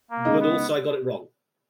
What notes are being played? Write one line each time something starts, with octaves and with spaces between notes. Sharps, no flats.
A#3
C#3 G#3 D#4
B3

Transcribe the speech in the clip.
but also I got it wrong.